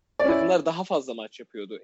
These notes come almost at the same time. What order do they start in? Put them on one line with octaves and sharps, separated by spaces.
D5 C#4 E4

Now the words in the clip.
Takımlar daha fazla maç yapıyordu.